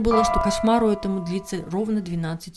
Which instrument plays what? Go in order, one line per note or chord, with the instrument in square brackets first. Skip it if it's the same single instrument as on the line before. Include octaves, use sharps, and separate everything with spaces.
[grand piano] E5 F5 B5 D6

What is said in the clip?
было, что кошмару этому длится ровно 12